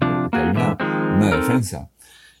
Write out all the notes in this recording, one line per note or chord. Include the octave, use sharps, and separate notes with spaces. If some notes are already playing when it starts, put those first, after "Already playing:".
C3 F3 D4
A#3 F#4 G#4
G#2 D3 E3 E5
D#3 F3 G#3 C4
C4 D#4 A4 A#4